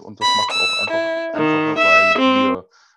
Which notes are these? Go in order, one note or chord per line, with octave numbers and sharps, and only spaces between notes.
B5
E6
E4
D#3
E5
C4